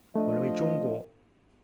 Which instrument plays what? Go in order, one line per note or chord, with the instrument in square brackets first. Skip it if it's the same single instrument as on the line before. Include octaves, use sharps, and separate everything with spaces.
[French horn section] F3 D#5 [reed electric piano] A3 D4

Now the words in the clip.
我认为中国